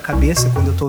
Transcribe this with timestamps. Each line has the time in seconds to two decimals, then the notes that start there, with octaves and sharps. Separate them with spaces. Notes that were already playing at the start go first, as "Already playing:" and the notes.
0.13 C2
0.37 B2
0.56 F2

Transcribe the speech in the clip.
cabeça quando eu estou